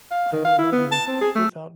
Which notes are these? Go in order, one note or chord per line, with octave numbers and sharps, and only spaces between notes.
F5
D#3
F5
E4
B3
A5
C4
G#4
A3